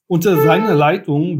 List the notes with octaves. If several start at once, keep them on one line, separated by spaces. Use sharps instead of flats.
A4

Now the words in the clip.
Unter seiner Leitung